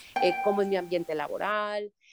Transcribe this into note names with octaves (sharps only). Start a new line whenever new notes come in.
G5